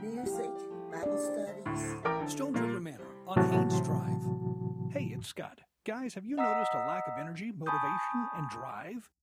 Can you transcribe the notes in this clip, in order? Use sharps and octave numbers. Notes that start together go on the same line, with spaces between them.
E4 G4
D4 D5
D2 A2
A1 A#4 G5 D6
D3 A4
A#2 A#3
A2 C3 E3 F#3 F#4 A5
D#5 F#5 A#5 D#6 E6 B6
G#5 A5 B5 C#6 D#6 G6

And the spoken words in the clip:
music, Bible studies. Stones River Manor on Haynes Drive. Hey, it's Scott. Guys, have you noticed a lack of energy, motivation, and drive?